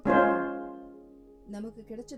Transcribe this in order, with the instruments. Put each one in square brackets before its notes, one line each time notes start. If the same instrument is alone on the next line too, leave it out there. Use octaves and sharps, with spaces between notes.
[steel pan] G#3 C#4 F4 C5